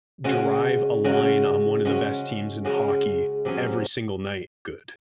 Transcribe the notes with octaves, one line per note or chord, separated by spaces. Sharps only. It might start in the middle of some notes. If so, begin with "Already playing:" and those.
C#3 G#3 C#4 F#4
C#3 G#3 C#4 F#4
C#3 G#3 C#4 F#4
C#3 G#3 C#4 F#4
C3 F#3 C#4 G#4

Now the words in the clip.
drive a line on one of the best teams in hockey every single night good.